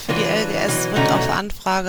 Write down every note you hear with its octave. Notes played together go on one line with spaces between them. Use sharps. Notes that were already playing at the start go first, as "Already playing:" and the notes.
E3 F#3 D4 F4
B2 E3 F#3
B2 D3 A3 C#4 F#4 A#5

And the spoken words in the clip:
für die LGS wird auf Anfrage